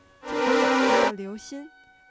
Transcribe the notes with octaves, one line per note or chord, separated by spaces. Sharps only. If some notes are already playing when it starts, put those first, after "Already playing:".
C4 D4 A#4 B4
C4 C#4 G4 A#4 B4 D5